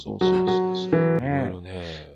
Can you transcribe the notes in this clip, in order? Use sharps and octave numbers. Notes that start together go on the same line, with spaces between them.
F#3
F#3
E3